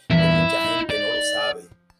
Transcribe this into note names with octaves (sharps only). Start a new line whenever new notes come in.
E2 G2 A#2 E4
D#4
D5